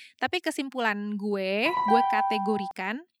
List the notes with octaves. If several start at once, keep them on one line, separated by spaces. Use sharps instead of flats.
B5
B5
G5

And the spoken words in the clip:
Tapi kesimpulan gue, gue kategorikan